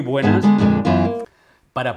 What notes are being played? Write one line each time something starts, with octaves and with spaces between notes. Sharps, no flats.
G#2 B3 G#4 F#5 A5
D3 G#3 B3
F2 A#2 D3 G#3 D4
F#2 E3 B3 F4
A#3